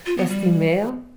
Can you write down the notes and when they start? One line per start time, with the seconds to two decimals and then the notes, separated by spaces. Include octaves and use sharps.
0.06 F4
0.18 B3
0.29 G3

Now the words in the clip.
Dass die mehr